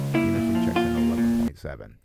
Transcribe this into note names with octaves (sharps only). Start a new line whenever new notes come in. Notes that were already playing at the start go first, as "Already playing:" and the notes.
Already playing: C#2
A#3 E4
A#2
F3
A#2 F4
A#3
A#2